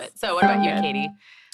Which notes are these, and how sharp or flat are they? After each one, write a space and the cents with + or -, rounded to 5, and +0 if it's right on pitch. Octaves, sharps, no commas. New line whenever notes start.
G#3 -35 G5 +0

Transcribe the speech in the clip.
it so what So about you katie